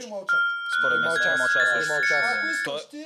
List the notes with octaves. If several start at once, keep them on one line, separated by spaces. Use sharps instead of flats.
F6
F#6
G#6
A6
C#7